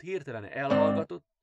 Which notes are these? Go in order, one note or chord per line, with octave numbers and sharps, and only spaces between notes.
G#2 C4 D5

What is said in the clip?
hirtelen elhallgatott,